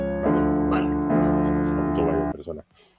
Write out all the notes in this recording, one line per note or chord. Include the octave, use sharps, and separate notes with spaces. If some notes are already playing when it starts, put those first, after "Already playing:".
Already playing: C#2 C#3 F3 C#5
D2 D3 F3
D2 D3 F3